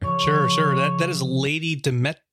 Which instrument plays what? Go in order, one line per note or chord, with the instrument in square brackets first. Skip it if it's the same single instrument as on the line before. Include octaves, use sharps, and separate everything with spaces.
[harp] C#3 F3 [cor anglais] C#5